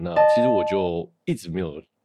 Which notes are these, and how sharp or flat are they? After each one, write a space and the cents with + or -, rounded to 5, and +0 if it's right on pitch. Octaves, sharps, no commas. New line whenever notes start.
D#5 -30 A5 -10